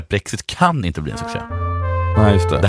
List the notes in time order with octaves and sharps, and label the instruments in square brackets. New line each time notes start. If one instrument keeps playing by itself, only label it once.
[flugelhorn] A#3
[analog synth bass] F2 [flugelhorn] D5
[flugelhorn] C5
A4